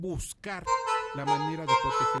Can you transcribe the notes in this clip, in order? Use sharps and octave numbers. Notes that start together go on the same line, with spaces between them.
A#4 C5
A4 B4
G#4 A#4
A#4 C5
A4 B4